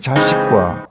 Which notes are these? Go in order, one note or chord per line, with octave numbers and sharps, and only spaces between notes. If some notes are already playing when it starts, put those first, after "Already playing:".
C#3 E3 G#3 C4 D#4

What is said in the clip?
자식과